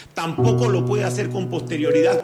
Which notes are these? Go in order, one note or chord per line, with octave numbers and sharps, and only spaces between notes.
B2
B4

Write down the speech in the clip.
tampoco lo puede hacer con posterioridad